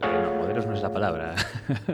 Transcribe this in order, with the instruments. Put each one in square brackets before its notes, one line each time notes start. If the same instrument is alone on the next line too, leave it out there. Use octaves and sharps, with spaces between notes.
[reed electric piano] A3 F4 G#4 C#5 F5 F#5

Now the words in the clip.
eh, no, modelos no es la palabra.